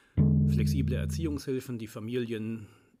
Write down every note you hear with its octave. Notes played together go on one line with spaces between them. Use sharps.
E2 D3 G#3